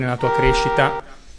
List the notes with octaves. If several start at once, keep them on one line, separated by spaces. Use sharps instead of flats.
G4 A#4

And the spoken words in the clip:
nella tua crescita.